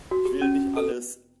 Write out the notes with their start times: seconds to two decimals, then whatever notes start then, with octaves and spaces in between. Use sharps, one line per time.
0.11 F#4
0.25 G4
0.41 C#4
0.77 A4